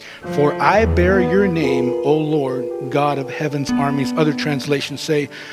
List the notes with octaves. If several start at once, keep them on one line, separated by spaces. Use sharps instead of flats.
F3
E2
B3
F4 G#4 A#4 B4
B3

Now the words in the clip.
For I bear your name, O Lord, God of heaven's armies. Other translations say,